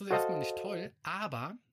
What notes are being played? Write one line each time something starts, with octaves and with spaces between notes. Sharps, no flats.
F#4 A4 C5 D#5 F5 A5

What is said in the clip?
ist erstmal nicht toll, aber